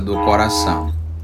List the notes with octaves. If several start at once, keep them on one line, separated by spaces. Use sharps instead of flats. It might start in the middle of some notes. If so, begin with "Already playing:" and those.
D#4 G#4 F5 G5 A5 B5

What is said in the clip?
do coração,